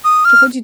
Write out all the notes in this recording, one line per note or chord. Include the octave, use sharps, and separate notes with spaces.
D#6
F6